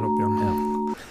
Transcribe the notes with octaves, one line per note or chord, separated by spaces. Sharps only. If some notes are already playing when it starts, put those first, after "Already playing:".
Already playing: A3 D4 F#4 A#5